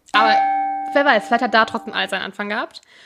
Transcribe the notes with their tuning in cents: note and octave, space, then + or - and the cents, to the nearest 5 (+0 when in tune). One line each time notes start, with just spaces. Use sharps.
D4 +10 G5 +0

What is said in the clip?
Aber wer weiß, vielleicht hat da trotzdem alles seinen Anfang gehabt.